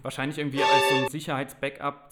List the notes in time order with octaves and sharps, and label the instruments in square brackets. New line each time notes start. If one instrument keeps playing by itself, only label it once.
[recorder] G4 [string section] C#5 A5 C#6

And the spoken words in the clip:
Wahrscheinlich irgendwie als so ein Sicherheitsbackup.